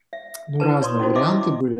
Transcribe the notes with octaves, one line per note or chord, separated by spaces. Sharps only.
E5
E4 B4 A5
C#5 D5 C6 D#6
C#4 D#4 E4 F#4 C5
D#4 A4 D#5 E5 C6 D6
D6